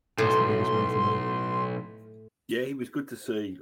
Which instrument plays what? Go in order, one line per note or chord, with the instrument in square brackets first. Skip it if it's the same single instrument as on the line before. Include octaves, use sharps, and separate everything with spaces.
[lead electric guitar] B1 [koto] A2 [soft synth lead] C6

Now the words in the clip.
that's the biggest win for me. Yeah, he was good to see.